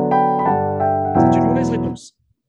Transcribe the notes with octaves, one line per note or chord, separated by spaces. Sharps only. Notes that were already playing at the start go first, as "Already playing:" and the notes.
Already playing: D3 F#3 B3 D4
G5 B5
B5
G2 D3 G3 F#5 A5
E5 G5
F#5
E2 B2 F#3 B3 E4 E5 G5